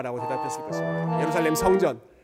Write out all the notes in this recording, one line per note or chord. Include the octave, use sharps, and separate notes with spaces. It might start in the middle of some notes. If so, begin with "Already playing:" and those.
D#3 A5
E2 E3 D5
A#3 A5
G3 A#4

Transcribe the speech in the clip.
라고 대답했을 것입니다. 예루살렘 성전,